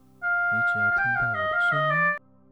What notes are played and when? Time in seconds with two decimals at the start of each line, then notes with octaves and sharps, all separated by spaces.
0.23 F5
0.91 F5
0.98 G5
1.16 F5
1.35 D#5
1.53 F5
1.72 D#5
1.90 D5